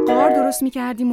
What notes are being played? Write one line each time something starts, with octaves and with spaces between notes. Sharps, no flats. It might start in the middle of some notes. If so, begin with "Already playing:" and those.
Already playing: D#4 F#4 A#4
D#5 F#5
D#5 F#5